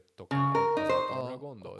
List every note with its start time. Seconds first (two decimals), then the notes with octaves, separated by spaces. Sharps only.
0.31 C#3
0.55 A#4
0.77 D#4
0.89 C5